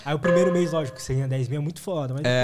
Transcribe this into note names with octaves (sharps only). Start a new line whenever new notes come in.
C5 C6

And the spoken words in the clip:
Aí o primeiro mês, lógico, que você ganha 10 mil é muito foda, mas É,